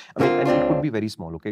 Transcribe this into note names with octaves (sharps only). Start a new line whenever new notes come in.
D3 A#3 C4 F4
C#2 C4 D4 F4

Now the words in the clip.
I mean, and it could be very small, okay?